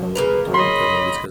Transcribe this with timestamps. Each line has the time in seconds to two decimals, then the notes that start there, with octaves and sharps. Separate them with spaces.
0.15 C#3 A#3 B4 A#5
0.54 C#5 D#5 B5 C6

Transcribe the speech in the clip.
toho, do, toho, do té zoologické